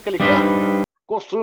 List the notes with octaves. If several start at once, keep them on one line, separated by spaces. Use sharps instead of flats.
G3 D4 D#4 B4 C5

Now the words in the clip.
que ele quer? Construir